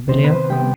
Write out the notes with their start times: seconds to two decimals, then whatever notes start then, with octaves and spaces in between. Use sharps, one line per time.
0.09 C3 D#3 B3 C5
0.24 B4
0.30 C5
0.50 C3 G3 B3 G5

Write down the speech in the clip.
pelea